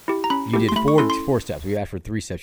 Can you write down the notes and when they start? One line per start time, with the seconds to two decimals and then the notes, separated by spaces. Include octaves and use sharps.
0.08 E4 G4
0.24 A#5
0.30 C#4 B5
0.54 E4 G4
0.69 C6
0.76 A3 B5
0.88 C#6
0.98 C#4 E4 A4 C6
1.10 C6